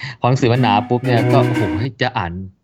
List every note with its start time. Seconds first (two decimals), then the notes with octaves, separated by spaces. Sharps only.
0.55 B3
1.04 B2 C#4
1.17 D#4
1.30 E4
1.42 D#4
1.54 D#4